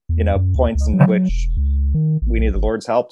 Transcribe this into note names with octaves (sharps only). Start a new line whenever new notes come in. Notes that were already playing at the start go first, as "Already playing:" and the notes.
E2
F#2
D2
C#2
F#3
E1
C#2
D#3
A1
B1
G1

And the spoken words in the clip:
you know points in which we need the Lord's help.